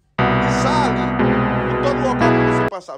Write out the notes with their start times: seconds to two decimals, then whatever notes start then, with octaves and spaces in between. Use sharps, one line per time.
0.18 C2 B2 B3
1.18 C2 B2 G#3 C4
2.20 B1 B2 B3 E4 G#4